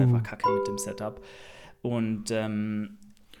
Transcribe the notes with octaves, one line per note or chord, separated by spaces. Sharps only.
G4 B4 B5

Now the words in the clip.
einfach Kacke mit dem Setup. Und ähm,